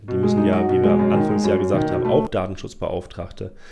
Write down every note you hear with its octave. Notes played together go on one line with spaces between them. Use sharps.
B2
G#3
D#4
F#4
B2
G#3
F#2
D#3
G#3
F#2
F#2
D#3
B2
A3